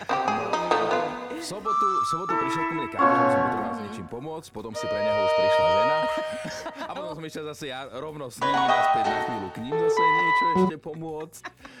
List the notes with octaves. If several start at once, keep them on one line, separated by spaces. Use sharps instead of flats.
C4 F#4 G4
G#4
D#4
F3 A3 D#4
B3 F4
D6 E6
E4 A4
B2 C#4 F4 C#5
A#4 D#5
D#4 B4 C#5
F#5 A#5 C#6
D#5 E5 G5 D#6
D#4 F#4 A4 A5
A4
B5
F#3